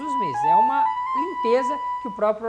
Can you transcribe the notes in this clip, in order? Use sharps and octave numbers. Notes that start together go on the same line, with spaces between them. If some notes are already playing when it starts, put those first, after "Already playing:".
Already playing: B5
G#5
A5
B5
B5
C6
B5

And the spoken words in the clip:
os meses. É uma limpeza que o próprio